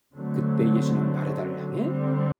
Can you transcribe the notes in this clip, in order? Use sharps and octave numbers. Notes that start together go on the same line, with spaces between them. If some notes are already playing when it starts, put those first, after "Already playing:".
D3 F#3 A3 C4
D3 G3 C4